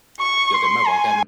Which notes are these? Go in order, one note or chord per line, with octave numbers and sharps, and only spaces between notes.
C#6
C6
G#5